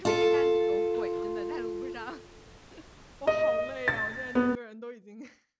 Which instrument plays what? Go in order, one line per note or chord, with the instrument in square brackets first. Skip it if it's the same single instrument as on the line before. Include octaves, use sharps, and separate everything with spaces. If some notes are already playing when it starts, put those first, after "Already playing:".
[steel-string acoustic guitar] F4 A4
[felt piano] D#5
A6
B3